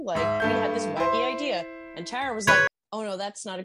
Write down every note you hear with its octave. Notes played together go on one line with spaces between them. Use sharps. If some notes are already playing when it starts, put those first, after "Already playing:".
G#2 E5
G2 A3 G6
E4 C5
B6
B4 C#5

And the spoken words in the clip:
Like we had this wacky idea, and Tara was like, "Oh no, that's not a